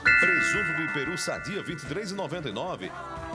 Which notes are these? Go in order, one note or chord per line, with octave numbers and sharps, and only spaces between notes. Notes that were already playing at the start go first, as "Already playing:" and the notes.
F6 F#6 A6 B6 C7 E7